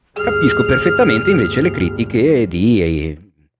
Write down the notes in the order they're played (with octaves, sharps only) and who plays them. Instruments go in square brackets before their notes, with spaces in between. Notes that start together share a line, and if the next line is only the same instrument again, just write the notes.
[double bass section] G1 D2 G3 [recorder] G#4 [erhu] F6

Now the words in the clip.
Capisco perfettamente invece le critiche di,